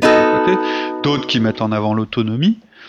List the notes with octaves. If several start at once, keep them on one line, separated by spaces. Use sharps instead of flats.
B3 D#4 F#4 A4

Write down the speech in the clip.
de tous les côtés. D'autres qui mettent en avant l'autonomie.